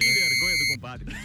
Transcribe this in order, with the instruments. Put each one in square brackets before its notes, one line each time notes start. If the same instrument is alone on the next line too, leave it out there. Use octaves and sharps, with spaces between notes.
[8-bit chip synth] C7 C#7